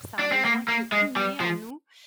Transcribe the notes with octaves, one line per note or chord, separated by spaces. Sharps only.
D4
C4
A#3
A#3
G#3
G3
F3